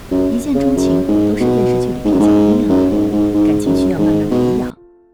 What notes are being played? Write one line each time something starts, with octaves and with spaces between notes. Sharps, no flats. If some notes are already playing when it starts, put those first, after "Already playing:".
F#2
C#3
F#2
G#2
B2
G#2
F#2
G#2
F#2
G#2
G#2
G#2
F#2
G#2
B2